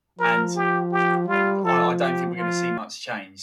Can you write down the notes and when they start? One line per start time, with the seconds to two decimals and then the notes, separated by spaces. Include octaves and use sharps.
0.19 F3 A#4
0.56 G4
0.92 G4
1.27 G3 F4
1.64 F3 A4
2.00 G4
2.35 F3 F4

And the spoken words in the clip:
and I, I, don't think we're going to see much change.